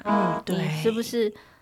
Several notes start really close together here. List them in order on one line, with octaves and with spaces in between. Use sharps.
G#3 E4 A#3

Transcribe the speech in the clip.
嗯，对是不是